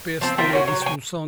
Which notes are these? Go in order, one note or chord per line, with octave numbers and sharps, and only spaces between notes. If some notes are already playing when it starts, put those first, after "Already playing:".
F3 C4
F4 A#4 E5 G5
C#4 F#4
F#3
G5 G#5